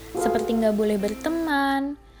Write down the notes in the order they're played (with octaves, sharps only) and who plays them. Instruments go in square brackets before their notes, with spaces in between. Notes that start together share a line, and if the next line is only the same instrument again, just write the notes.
[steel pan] F4 F#4 G#4 A4 B4 F5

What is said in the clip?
seperti nggak boleh berteman,